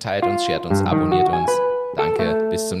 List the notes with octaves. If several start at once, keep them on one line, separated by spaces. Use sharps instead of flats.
F4
G2
D#3
F#4
G#5
B4
A4
A3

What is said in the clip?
teilt uns, shared uns, abonniert uns. Danke, bis zum